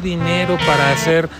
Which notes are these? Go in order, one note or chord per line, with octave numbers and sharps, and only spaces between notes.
B2 C4
C#3 E3 F3 A3 A#4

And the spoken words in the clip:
dinero para hacer